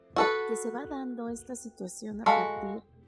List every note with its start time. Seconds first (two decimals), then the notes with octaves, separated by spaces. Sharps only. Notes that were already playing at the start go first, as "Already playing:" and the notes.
0.16 F#4 A4 B4
2.26 G#3 F#4 A4 F5 B5